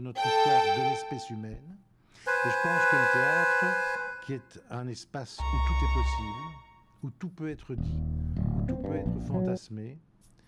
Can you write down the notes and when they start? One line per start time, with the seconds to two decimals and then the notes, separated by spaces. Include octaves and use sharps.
0.17 A4 G5
2.27 B4 C5 G#5
5.40 C2 A#5 C#6
7.78 D#1
8.36 D1
8.69 C4
8.84 G2
9.06 A#1
9.34 F#3